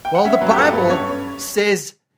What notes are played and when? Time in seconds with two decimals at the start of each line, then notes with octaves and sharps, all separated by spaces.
0.05 G5
0.15 F#5
0.25 C#4 E5
0.41 F#3 B4
0.51 G4
0.57 G2 A4
0.73 G2 B4
0.89 C#4 C#5